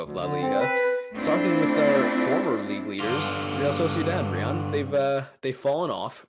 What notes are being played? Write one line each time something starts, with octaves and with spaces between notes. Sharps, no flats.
D2
D3
C4
B4
A3 C4 D4 E4 F4
G2 D3 F4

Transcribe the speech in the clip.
of La Liga. Talking with our former league leaders, Real Sociedad, Rian, they've uh, they've fallen off.